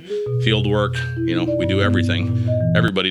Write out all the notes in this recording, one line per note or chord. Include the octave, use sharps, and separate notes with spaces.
G#4
B2
F2
G6
E4
D#4
D5
G2
B3
A#2
D#5
E3